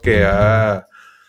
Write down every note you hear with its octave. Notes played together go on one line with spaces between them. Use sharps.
F#2
F2
E3
F#3
G#2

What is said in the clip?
que ha,